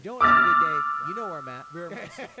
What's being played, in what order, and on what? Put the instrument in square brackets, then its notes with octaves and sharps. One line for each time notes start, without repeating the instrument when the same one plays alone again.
[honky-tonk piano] D6 E6 F6 A6